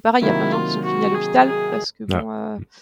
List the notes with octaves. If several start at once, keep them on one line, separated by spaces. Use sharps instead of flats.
C3 D#3 F#3 A#3 E4
F4
F#4
G#4
G#4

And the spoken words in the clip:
pareil, il y a plein de gens qui sont finis à l'hôpital parce que bon,